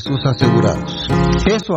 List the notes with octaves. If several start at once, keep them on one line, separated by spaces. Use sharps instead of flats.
D2
C#3 F3
D2
C#3 F3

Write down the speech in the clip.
sus asegurados. Eso